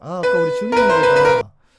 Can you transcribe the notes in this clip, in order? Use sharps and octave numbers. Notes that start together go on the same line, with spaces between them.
B4
A#4
B4
C5
B4
B4
A#4